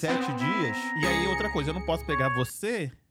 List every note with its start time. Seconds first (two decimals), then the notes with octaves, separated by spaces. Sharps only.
0.08 B3 C4
0.41 E4
0.64 A#5
1.03 C#2 G#4 C#7
2.10 C#5